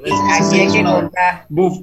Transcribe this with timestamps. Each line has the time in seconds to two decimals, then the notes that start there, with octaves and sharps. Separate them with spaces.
0.11 G2 B5
0.39 E3 G3
0.67 G2